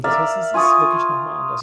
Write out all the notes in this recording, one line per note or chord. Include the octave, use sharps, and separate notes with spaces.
A#4 D5 E5 F5
F4 G#5 C#6 D#6